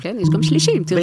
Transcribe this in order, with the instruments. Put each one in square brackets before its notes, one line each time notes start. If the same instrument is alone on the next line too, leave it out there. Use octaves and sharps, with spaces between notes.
[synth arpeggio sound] D#3 E3